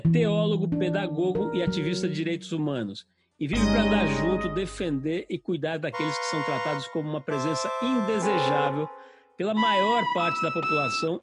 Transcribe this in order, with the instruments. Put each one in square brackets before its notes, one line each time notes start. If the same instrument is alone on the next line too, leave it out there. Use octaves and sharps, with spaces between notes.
[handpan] E3
D4
A#4
F#3
[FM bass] G1 [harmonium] G3 C#4 D#4 [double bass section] G#3 [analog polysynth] D#5
[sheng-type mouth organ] B4 F5 A#5 C6 C#6
C5 E5 A5 D6
C4 C#4 G#4 A4 B4
[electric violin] B5
E6
E6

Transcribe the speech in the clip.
teólogo, pedagogo e ativista de direitos humanos e vive para andar junto, defender e cuidar daqueles que são tratados como uma presença indesejável pela maior parte da população